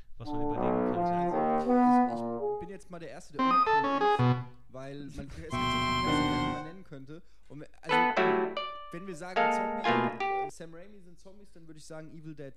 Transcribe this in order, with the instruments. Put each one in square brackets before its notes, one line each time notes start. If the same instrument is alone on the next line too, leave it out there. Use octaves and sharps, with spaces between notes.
[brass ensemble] D3
B1
F3
D#2
B3
A#2
G#4
[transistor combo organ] C4
D#6
A4
C#4
G#4
B2
[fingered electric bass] D1 A#1 B2 [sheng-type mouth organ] E5 G5 C#6 [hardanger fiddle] C6
[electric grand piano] D#3 D4 [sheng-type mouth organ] C5 F#5
[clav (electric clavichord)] B3 A4 B4
F#3 G3 A3 E4 F#4
D5
G#3 A#3 A4 F5
B2 A3 A#3 F4 G#5
G4